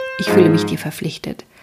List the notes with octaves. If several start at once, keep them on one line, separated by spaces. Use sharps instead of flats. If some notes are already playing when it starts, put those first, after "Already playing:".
Already playing: C5
G#2 F3 G#3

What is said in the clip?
ich fühle mich dir verpflichtet.